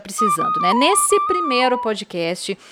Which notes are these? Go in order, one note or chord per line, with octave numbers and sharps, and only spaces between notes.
D#6
D6
D6
D#6
D6
A#5
B5
D6
D6
D#6
D6
B5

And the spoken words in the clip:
precisando. Né? Nesse primeiro podcast,